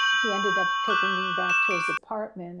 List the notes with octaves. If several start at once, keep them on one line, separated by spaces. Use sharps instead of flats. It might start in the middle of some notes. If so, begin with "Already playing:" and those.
Already playing: C#6 E6 G6 F#7
D6 F#6
E7
D7